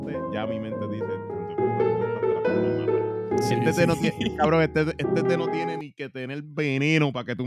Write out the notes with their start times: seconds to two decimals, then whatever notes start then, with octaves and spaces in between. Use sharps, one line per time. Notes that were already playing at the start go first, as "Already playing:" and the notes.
Already playing: F2 C#3 E3 G#3 C#4
0.14 C5
0.43 C#5
0.71 G#2 E3 G3 A#3 C5
1.01 A#4
1.30 G#4
1.58 A#2 G3 B3 G#4
1.80 A4
2.01 A#4
2.23 A4
2.44 A2 F#3 B3 D#4 B4
2.88 A4
3.31 C2 A#2 G3 B3 G#4
4.17 D#2 C#3 F#3
5.04 C3 F3 G#3 G4
5.25 G4
5.47 G#4